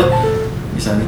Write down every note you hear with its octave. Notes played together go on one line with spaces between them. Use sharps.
C5
A5
A4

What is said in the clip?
iya. misalnya